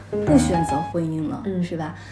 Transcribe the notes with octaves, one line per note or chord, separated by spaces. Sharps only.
G#3
D#2
G#5
G#5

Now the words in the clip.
不选择婚姻了，嗯是吧？